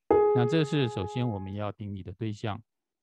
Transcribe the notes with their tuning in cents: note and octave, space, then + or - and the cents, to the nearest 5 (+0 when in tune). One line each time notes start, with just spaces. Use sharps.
G#4 +10